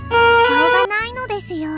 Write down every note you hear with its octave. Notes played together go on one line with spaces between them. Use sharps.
A#4
B4